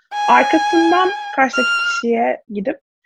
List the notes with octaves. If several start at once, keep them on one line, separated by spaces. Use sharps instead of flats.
G#5
F6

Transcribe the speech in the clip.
Arkasından karşıdaki kişiye gidip